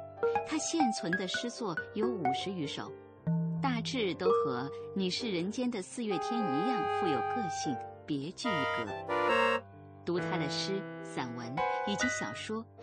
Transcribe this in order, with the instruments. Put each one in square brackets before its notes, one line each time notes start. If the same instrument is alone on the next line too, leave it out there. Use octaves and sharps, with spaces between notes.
[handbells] A#4
G#5
G5
G#6
F#6
F#6
F#4
F#5
[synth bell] E3
[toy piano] A#4 D6
[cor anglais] G#4 [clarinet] G5
[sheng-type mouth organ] A#4 D#5 F5 B5
A5
D4 F4 A#4 B4 D5
A#3 C5 C#5 A#5 E6
[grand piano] E3
B4 C5 F#5 G#5 B5
D#5 F#6 B6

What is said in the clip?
她现存的诗作有五十余首，大致都和《你是人间的四月天》一样富有个性，别具一格。读他的诗、散文以及小说，